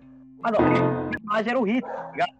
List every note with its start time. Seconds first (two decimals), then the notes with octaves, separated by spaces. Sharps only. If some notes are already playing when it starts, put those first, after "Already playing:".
0.58 F1 F2 F3 B3 D#4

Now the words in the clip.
Ah, não, é, o personagem era o Hitler, tá ligado?